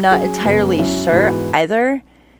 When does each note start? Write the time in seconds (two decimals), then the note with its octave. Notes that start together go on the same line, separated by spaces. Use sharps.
0.11 F#3 C#4 G#4
0.44 F#2 C#3 G#3 B3
0.78 F#3 C#4 E4
1.12 G#2 E3 B3 F#4 B4